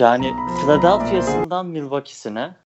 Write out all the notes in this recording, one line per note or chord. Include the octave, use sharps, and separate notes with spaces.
B1 A#5
B5
F3
B5
B1 A#5
E5
A#2 D5
C5
D3 G#4